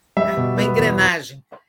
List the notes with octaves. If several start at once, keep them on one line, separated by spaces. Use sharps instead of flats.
G3 E5
B2
B3
E2